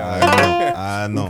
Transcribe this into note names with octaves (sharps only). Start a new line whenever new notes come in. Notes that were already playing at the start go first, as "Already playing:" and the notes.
F4
D4
B3
C#3
F4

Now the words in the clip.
Ah non, ah non.